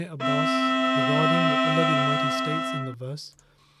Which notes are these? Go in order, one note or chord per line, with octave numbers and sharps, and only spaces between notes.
C4 E5